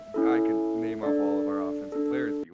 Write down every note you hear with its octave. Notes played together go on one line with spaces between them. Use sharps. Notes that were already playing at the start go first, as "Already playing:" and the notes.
Already playing: E5
C#4 E4 A4
D4 A4 D5
D4 A4